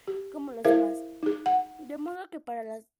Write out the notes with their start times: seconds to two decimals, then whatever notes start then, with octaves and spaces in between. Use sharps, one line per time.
0.08 G4
0.64 E4 G#4 A#4 C5 E5 F5
1.23 D#4 G#4
1.46 F#5